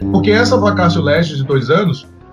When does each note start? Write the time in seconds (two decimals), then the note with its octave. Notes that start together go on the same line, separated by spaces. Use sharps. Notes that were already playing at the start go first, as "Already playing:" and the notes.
0.01 G2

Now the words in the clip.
Porque essa vacácio legis de dois anos